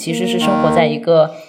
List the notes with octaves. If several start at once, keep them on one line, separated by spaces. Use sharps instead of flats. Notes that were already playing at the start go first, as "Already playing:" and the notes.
A#3
D#3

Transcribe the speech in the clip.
其实是生活在一个